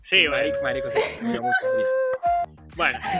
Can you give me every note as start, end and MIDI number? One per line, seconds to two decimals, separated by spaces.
0.30 0.97 73
1.21 1.36 58
1.41 1.54 78
1.62 2.15 72
2.23 2.42 77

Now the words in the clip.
Sí, marico, marico, sí, me dio mucha risa. Bueno,